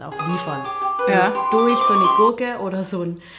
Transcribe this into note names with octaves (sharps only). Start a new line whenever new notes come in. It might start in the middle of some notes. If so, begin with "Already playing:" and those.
G#4
D#6
C#5
G#4
G4 D6
G4
B4
D5
G4 C6
G4
D6
C5
D6
D#5
C#6
G4 C6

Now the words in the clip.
auch liefern. Ja. durch so eine Gurke oder so ein